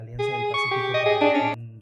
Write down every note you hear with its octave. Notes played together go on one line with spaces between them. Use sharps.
G#4
C#6
G4
D#5
G#4
D4
C#4